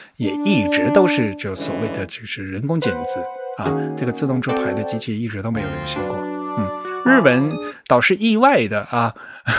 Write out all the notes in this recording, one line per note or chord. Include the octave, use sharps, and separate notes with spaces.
D4
G2 D3 E3 G3 G#3 C#4
B4 C5 F#5
D#3 A#3 C#4 F#4 G#4
C4 F#4 A4 D5 G5
D2 F3 C4 F4
F#3 D4 B4
D5
F#4
F3 E5 G#5 B5
D4 G#4 D#6